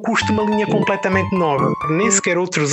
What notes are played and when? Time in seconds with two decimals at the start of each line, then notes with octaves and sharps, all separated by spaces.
0.22 G2 A5
0.40 A#5
0.52 A5
0.68 D3 F3 A3
0.82 B5
1.12 G2 C6
1.36 C6
1.58 D3 F3 A3 C#6
1.81 D6
2.03 G3 C#6